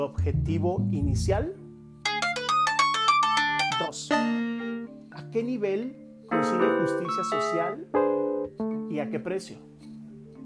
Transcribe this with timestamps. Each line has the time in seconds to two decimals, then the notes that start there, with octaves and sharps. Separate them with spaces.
0.18 F2
0.34 D2 C3 D#3
0.48 G2
0.77 A2 G3 B3
1.01 G#1 E2 A2
2.05 G#4
2.22 F5
2.36 B4
2.49 D#6
2.67 A5
2.79 C#6
2.94 A4
3.08 D6
3.23 A4
3.37 D4
3.59 G5
3.72 A4
4.11 A#3 D4 A#4 D#5 A5
6.31 A#3 D#4 G#4 A4 C5
6.60 E4 G4 B4 C5
7.05 C#6 E6
7.32 G#4 E5
7.94 D4 G#4 B4 C5
8.60 A3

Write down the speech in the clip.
objetivo inicial? Dos, ¿a qué nivel consigue justicia social y a qué precio?